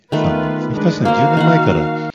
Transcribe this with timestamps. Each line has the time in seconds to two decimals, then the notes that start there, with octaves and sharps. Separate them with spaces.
0.12 D#3 A3 B3 F4 B4
0.71 G#3 D4 B4
1.05 A#3 F#4 C5 F5
1.37 D#3 A#3 F#5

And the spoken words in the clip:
さんなんですね。日立さん10年前から、